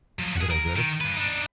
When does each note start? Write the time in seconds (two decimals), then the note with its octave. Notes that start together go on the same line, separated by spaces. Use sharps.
0.19 F3 F#3
0.37 G#4 F#5
0.51 A#4
0.76 D#3
1.01 G2 B4
1.16 D4 D#4